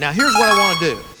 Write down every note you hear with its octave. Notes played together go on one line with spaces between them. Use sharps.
F6
E6
G#5
G#6
C#6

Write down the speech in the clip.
Now, here's what I want to do